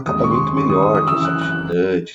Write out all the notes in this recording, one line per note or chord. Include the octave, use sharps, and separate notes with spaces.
D#2 C#3 G#3 D#6
C#6
C6
D#2 C#3 G#3 C#6
D#6
D#6
D#6
F#1 F#2 E3 E6
F#6
F#6